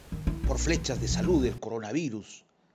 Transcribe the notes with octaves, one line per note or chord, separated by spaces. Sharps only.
D#3
E4
A#1
D#3
B1
F3
C2
A#2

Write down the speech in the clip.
por flechas de salud del coronavirus,